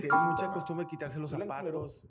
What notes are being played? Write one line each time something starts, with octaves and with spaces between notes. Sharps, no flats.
G5 B5 C#6 D6 F6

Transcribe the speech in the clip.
Tienes mucha costumbre de quitarse los zapatos.